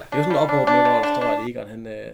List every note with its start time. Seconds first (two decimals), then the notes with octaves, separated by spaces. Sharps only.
0.12 D4
0.30 G3
0.49 D4
0.67 D4
0.85 D3
1.03 D4
1.21 D4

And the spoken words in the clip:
Det er jo sådan et opråb med, hvor der står, at Egon han øh,